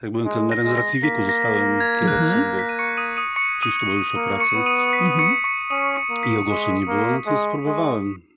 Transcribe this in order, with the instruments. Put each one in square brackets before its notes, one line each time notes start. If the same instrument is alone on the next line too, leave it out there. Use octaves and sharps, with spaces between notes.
[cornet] G#3
[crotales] A#6
[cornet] G#3
[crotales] A#6
[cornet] A#3 [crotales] B6
[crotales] A#6
A#6
G#6
F#6
G#6
B6
D#7
C#6 C#7
D#6 D#7
D#6 D#7
C#6 C#7
D#6 D#7
[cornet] A#3
[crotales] C#6 C#7
[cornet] B3
[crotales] D#6 D#7
B6
C#6 C#7
C#6 C#7
[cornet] C#4 [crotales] D#6 D#7
[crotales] C#6 C#7
[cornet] A#3
[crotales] B6
[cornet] G#3
A#3
G#3
G#3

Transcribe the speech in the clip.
Jak byłem kelnerem, z racji wieku zostałem kierowcą, mhm. bo ciężko było już o pracę mhm. i ogłoszeń nie było, no to spróbowałem.